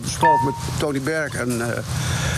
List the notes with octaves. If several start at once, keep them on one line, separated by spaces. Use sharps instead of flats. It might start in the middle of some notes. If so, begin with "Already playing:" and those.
A#5 A6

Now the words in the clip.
besproken met Tony Berg en, eh,